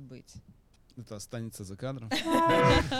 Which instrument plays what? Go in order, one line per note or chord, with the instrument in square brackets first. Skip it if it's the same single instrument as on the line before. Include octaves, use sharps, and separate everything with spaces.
[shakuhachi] E4
[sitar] B2 F#3 B4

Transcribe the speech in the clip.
быть? Это останется за кадром.